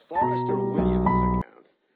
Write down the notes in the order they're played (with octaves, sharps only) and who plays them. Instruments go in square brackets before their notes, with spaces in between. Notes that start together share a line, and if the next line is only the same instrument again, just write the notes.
[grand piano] A5
B2 A#5
G3
B1
B1 B5